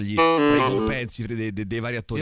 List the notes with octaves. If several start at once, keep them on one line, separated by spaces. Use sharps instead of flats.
E3
D3
C3
G2
A2